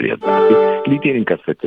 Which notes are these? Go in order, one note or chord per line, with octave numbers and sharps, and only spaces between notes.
G3 D4 A4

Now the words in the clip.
li ha dati, li tiene in cassetta